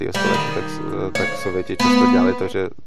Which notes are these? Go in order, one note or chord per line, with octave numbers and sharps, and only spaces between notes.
G3
D#3
C#5
B3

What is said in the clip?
století, tak, eh, tak Sověti často dělali to, že